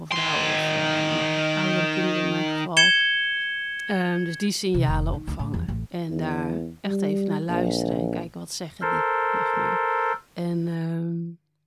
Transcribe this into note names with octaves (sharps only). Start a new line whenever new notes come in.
D#3 C6
G#6 C#7 E7 G7
C3
F1
D#3
D2
A2
E2
A1
E2
G3
A#1
A4 A#4 C5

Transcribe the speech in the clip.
een vrouw of uh, nou ja, oudere kinderen in mijn geval. Um, dus die signalen opvangen en daar echt even naar luisteren en kijken wat zeggen die, zeg maar. En um,